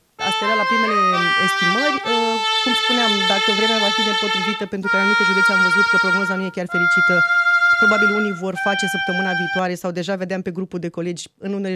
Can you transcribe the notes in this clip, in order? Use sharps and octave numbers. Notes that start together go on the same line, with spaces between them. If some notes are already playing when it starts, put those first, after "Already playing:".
A4
C5
C5
D#5
G4
A4
A#4
F5
G5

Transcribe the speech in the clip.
asta era la primele estimări. Uh, Cum spuneam, dacă vremea va fi nepotrivită, pentru că în anumite județe am văzut că prognoza nu e chiar fericită, probabil unii vor face săptămâna viitoare sau deja vedeam pe grupul de colegi, în unele